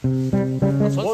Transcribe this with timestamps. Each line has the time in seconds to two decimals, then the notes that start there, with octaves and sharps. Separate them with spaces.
0.04 C3
0.33 C3 G3
0.62 C#3 G3
0.80 G#3